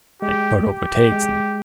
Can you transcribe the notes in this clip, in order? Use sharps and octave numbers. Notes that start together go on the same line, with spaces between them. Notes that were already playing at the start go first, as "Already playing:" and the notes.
G#3 G4
G4
G#3